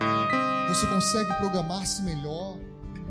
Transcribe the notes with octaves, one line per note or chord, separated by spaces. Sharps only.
A2 D#5
C4 B6
G5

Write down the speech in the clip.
Você consegue programar-se melhor.